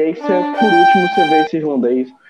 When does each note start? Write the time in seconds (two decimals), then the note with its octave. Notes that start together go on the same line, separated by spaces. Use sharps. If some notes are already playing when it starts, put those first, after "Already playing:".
0.21 D4
0.57 G5
1.14 G5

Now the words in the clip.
Aí, você, por último, você vê esse irlandês,